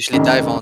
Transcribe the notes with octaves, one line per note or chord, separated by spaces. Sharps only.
F1 F2 D#3 C#4